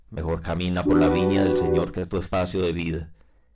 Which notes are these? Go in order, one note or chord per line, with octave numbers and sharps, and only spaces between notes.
D4 F#4 G4 B4